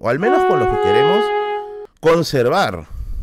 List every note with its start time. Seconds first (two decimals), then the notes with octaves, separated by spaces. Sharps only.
0.23 F#4
0.74 G#4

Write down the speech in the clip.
O al menos con los que queremos conservar